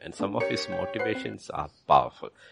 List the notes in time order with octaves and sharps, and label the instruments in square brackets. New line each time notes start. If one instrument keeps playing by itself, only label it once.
[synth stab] A3 B3 D4
[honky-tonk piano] G4 C#5 C#7 [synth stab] A#4
[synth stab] G5
[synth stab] F#4 B4 C5 [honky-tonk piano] F#6 C7
[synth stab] C4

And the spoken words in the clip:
And some of His motivations are powerful.